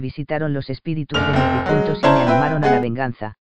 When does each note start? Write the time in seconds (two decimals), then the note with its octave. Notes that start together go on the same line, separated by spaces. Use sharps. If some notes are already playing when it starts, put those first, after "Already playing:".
1.14 F#1 D3 A3 F6 F7
1.33 F1 C4
1.66 F#3 G#3
2.03 C#4 D4 E4 C5 A5 A#5
2.27 C4 B4 E5 G5
2.63 G#3 B3 G#4 F#5